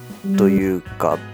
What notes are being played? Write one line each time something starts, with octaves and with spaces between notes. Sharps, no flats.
G3